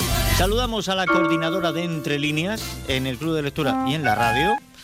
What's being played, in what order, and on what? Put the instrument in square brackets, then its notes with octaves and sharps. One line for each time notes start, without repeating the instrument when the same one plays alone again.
[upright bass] F#1 F#3
[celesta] E4 D5 C#6 D6 F6 C#7
[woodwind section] C4
F#5
G#5